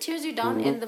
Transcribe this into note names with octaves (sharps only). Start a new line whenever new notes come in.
A#2
A2
C#3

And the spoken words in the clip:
tears you down. And the